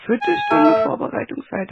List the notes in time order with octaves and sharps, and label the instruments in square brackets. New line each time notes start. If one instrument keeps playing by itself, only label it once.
[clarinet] G#5
[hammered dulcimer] A3
[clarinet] E5